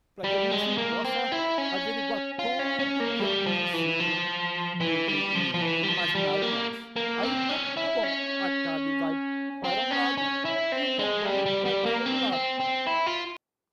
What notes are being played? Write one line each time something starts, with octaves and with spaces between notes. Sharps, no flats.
G3
G#3
A#3
C4
E4
C#4
F4
C#4
C#4
A#3
G3
F3
E3
F3
E3
G3
F3
F3
E3
G3
F3
G3
A#3
A#3
C4
C#4
E4
C#4
C4
C#4
C#4
E4
C4
G#3
G3
G3
G3
A#3
C4
C4
C4
E4
F4